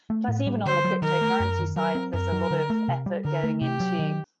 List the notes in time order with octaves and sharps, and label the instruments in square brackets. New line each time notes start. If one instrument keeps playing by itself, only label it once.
[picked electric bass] A3
A2
G3
[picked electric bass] D3 [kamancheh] C5
[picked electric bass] F#3
[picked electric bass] D#3 [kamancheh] A#4
[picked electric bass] A3
F#2
D#3
[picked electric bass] F#3 [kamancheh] A#4
[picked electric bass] C4
[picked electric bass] F#2 [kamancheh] A#4
[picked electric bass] F#3
D3
A3
C3
G3
[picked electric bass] D3 [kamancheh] A#4
[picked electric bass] A3
[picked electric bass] C3 [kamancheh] G4
[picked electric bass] F#3
D#3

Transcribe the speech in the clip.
Plus, even on the cryptocurrency side, there's a lot of effort going into